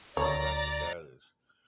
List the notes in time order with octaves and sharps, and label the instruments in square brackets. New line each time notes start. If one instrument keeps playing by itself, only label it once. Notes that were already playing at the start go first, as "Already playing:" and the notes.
[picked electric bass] D2 [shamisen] C#5 [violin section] D5 A#5 A6